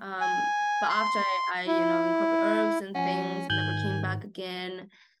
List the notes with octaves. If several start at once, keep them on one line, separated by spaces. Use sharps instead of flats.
G#5
C6
E4
F3 C#4 F#5 G#5
G#2 D#3 G#5 G6 F#7 G7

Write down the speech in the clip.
um, but after I, I, you know, incorporate herbs and things, and never came back again.